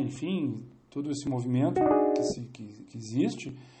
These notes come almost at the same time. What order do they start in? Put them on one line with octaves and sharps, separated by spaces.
F#4 D#4 D4 G#4